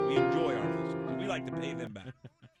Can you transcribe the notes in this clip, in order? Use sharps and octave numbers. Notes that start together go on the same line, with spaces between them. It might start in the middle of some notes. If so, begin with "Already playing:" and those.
Already playing: C#3 E3 G4 A#4 C5
C#3 F4
E3
C3
E3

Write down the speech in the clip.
We enjoy our listeners, and we like to pay them back.